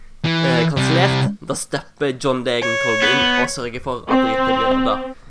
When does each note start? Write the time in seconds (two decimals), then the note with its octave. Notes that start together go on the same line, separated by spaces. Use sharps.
0.25 E3
0.77 C3 G3
2.62 C#5
3.02 B3
4.09 C4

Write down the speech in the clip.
eh, kansellert, da stepper John Degenkolb inn og sørger for at rittet blir redda.